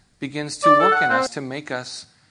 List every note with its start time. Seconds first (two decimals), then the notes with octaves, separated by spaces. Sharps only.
0.63 D5
0.80 A4
0.92 F#5
1.10 C4